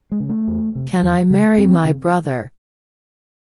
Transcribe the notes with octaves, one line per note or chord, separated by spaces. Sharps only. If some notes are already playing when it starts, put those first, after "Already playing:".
G#3
C#3
A3
E2
C3
E2
C#3
F#2 C4
C#3